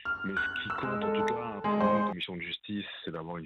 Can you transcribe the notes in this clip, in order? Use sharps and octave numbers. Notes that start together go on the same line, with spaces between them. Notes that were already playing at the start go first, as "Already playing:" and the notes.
F6
F#6
E6
G#3
A4
A5
G#3
C5